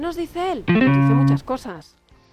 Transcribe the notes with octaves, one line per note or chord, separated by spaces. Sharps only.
F3
A3
C4
C#3